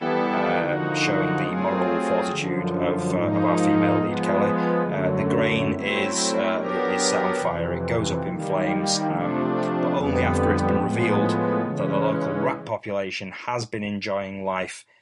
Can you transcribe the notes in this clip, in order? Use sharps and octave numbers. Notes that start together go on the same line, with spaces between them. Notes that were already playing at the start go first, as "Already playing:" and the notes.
Already playing: E3 G3 B3 E4 A4
D3 F3 A#3 D#4 F#4
F#3 A3 C4 F4 G#4
F#2 D3 F3
G#2 F3 A#3 D#4
F3 G#3 B3
F#2 D3 F#3 A3
F#3 A3 C4 E4
F#3 B3 D4 G4 A#4
F2 C3 E3
D#3 G3 A#3
C3 F3 A3 D4
F2 D3 G3 B3
A2 F3 G#3 B3
C#3 E3 G#3 C#4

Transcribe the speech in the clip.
um, showing the moral fortitude of uh, of our female lead Kelly. Uh, the grain is uh, is set on fire. It goes up in flames, um, but only after it's been revealed that the local rat population has been enjoying life.